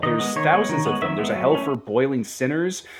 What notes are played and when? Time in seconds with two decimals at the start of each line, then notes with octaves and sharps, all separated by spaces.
0.03 D#3 D#5
0.20 G#3 B3
0.36 D#3 C#5
0.53 G#3 B3
0.69 D#3
0.85 G#3 B3
1.02 D#3 E5
1.19 G#3 B3
1.35 F#3
1.51 A3 C#4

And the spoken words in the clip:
There's thousands of them. There's a hell for boiling sinners.